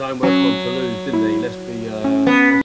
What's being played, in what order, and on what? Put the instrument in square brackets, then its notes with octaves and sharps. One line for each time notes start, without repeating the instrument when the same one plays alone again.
[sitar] F#3 [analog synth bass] C#4
[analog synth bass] E4
C#4
[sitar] B3